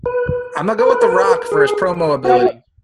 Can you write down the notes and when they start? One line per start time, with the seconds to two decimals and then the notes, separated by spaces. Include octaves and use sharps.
0.05 B4
0.79 A#4
0.90 B4
1.02 A#4
1.12 B4
1.24 A#4
1.52 G#4
2.25 F#4